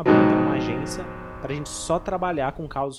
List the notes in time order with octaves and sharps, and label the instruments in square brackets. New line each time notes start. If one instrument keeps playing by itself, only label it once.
[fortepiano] G#2 B2 D#3 F3 F#3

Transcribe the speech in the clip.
abrir então uma agência pra gente só trabalhar com causas